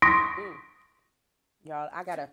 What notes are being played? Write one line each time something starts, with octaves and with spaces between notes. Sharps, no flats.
C6 C#6 D#6 A#6 B6 D7